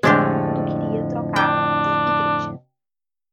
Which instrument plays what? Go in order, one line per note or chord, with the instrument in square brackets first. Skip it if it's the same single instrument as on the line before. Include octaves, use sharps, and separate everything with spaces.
[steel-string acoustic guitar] F2 A2 D3 [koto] G#3 D4 G4
[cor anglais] D4 [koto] G5